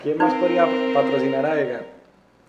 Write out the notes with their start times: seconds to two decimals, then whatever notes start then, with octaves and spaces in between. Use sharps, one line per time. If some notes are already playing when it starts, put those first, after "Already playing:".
0.20 C4 D#4 A#4 B4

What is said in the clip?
¿Quién más podría patrocinar a Egan?